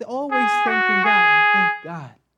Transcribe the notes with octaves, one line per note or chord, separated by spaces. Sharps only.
G#4
F#4
G#4